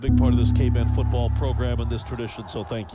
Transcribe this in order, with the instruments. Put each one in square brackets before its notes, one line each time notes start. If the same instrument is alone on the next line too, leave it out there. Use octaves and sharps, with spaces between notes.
[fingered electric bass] C#2 G#2 B3